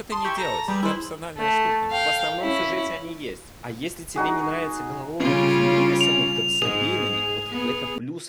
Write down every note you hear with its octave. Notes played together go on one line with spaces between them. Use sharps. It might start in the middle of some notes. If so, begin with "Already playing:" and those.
A5 C6 D#6
E4 G4 G5 C#6
A4 A#5 A#6
G3 G4 G#4 B4
E4 G#4 B4 C5
A3
F5 G5
C#4 E4
D#4 F#4 G#4
C#3 G3 C#4 F4
F7
G#2 G#4 F7
B3